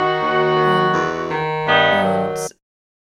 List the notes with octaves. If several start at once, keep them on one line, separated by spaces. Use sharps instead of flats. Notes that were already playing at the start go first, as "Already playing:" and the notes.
Already playing: D#3 D#4 F#4
D#2
D#3
E2
D#3
G2 B3 D#4
D#3 F#3